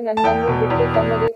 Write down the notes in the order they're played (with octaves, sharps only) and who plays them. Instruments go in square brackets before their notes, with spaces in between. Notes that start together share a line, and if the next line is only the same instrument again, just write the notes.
[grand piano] A5
E2 G5
B2
E2
E2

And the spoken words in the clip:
ನನ್ನನ್ನು ಬಿಟ್ಟು ತಮಗೆ